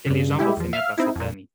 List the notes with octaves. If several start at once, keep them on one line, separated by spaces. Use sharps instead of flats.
G2 C#3
G3 G#3 E4 G4
E2 F3
E5 F5 F6
C4 D#4 E4
F2 A#2